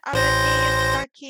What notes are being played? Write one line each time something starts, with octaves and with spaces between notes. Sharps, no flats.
A1 C5 A#6